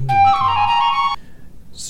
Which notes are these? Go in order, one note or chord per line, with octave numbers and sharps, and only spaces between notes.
G5
E6
C#6
C6
A#5
G#5
A#5
C#6
C#6